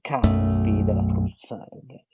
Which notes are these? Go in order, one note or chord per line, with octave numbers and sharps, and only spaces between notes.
B1 F#2 A3